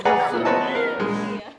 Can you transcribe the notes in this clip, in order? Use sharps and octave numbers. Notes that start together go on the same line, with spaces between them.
G#4 B4 D5 F#5 G#5 A#5
A#2 E4
B3 C4 B4 C#5 D#5 A5
A#4
A#1 G#3